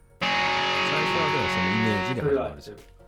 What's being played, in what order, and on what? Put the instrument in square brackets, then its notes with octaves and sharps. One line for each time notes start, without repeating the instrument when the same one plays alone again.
[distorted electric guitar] F#3 G#4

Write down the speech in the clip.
最初はでもそのイメージで始まるじゃん。